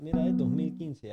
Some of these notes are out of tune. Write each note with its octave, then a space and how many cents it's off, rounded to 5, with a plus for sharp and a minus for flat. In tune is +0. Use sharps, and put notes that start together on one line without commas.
F#3 -20 B3 +0